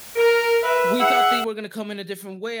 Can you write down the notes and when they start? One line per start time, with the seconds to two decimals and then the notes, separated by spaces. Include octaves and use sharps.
0.16 A#4
0.63 B4 E5
0.99 G#4 E5 F#5